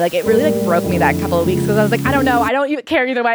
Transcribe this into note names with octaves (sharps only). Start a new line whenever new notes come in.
A2 G3 A#3
F2 D3 F3 A3 E4
C#2 C#3 F3 C#4 F4
E2 D3 A3 C#4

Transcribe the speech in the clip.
Like, it really like mm. broke me that couple of weeks because I was like, I don't know. I don't even care either way.